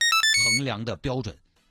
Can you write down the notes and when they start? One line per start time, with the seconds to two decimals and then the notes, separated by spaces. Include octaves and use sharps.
0.01 A#6
0.12 E6
0.23 A6
0.34 C#7